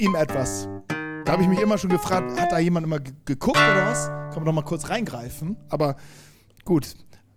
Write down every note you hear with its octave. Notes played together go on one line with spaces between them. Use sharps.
C6
G2
D#3
E3
C5
G#4
B2
F4
D3 D4 F#4 E5 F5